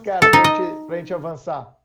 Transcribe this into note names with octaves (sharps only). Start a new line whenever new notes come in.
A4
D#4
D#5